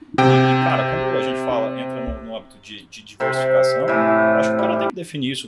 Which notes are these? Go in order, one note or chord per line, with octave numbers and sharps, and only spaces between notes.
C3 G5 G6
C3 C4
A2 E3
G3